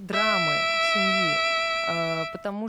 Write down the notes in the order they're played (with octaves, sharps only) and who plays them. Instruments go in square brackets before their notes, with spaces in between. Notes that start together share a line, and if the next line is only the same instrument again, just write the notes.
[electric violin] E5 D7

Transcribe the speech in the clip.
драмы семьи. Э, потому